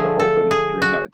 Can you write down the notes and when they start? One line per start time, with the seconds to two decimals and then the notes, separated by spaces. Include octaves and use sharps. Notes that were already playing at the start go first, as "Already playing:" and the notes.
Already playing: D3 F3 A3 G#4
0.19 A4
0.51 G#4
0.82 F#4